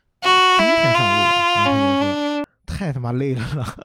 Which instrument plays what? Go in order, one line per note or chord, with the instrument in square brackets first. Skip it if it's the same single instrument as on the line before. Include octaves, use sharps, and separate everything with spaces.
[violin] F#4
E4
F4
C#4
D4